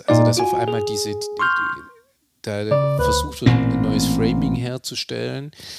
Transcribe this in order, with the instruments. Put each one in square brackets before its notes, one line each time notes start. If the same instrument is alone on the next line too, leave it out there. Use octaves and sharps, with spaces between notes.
[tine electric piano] A#2 D#4 D5
F4 F#4 G#5
G#4
C6 C#6 F6 G6
[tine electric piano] C#3 [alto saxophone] D5
[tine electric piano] D2 [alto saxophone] B4
[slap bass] A1 A#2 C4